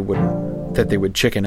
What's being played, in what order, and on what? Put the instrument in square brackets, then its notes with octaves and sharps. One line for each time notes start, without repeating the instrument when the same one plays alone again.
[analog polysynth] A#2 D3 F3 G3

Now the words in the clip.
wouldn't that they would chicken